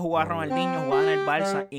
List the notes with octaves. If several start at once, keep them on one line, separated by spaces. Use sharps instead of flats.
G2
C4
G4
G3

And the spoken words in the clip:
jugaba Ronaldinho, jugaba en el Barça, y